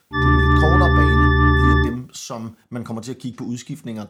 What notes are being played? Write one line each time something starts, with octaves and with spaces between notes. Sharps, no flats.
D2 C3 D4 D6 A6